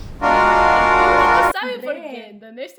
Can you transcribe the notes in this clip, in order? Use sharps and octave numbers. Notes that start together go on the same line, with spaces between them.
G#3 D4 F4 F#4 A#4